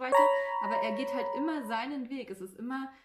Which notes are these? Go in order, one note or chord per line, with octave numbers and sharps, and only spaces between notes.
C#5 A#5 B5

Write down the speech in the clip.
weiter. Aber er geht halt immer seinen Weg. Es ist immer